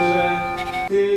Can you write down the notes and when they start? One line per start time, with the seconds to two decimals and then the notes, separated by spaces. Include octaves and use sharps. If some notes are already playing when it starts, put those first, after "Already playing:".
Already playing: F3 G5
0.57 F#5
0.65 G5
0.72 F#5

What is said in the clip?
że Ty